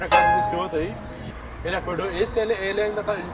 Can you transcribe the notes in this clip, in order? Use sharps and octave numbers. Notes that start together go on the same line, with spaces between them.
G#3 C5 G#5